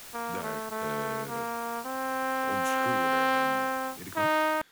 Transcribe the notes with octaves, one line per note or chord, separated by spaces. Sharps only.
A#3
A3
A3
A#3
C4
D#4